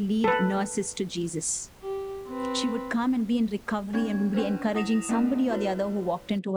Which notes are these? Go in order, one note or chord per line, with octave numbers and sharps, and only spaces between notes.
A4 B4
G4
C4 B4
G#3 C4 D4 G#6
C#4 D4 B4 C5
E4 F#5 D#6 A#6 E7 F7
A3 A#3 C4 C#4 E4 A#4
E4 F#4 B4 C#5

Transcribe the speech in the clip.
lead nurses to Jesus. She would come and be in recovery and would be encouraging somebody or the other who walked into